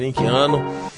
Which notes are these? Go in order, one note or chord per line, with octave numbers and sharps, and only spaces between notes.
C#2 C#3 F#3 A#4 A#5
A#4 A#5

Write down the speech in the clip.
nem que ano,